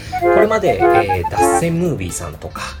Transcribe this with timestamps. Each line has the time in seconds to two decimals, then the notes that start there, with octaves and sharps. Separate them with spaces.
0.12 F#5
0.21 F4 G#4 C5 F5
0.37 E5
0.50 E5
0.66 F5
0.80 F4 G#4 B4 F#5
0.94 G5
1.08 G#5
1.23 A5
1.37 C#4 F4 A4 G#5
1.52 G5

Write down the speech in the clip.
これまで、えー、脱線ムービーさんとか、